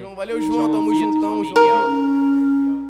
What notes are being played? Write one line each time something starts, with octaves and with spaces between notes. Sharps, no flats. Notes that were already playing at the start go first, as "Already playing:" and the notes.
D#4
A#4
C#4